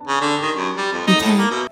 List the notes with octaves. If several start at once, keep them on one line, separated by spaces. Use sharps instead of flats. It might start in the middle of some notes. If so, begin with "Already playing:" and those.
C#3
D3
D#3
F#2
G3
F2
D#4
A2
A#3
B2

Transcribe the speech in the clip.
你看，